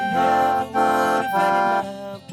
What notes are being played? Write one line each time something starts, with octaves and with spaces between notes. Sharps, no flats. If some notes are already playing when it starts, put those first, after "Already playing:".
Already playing: G5
A3 C4 F4
A3 C4 F4 G5
G3 F4